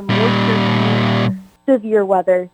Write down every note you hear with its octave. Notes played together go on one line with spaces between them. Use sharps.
A#2 G3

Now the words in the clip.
Moisture feeds severe weather.